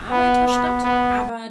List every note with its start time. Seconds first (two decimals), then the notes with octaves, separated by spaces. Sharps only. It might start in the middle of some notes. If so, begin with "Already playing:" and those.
0.11 B3
0.47 B3
0.84 B3